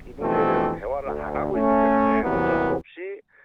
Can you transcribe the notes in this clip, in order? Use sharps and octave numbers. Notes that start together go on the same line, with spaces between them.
G2 B2 E3 F3 A3 C4
D2
A3 C#4
C2 C3 E3 F#3 A#3 B3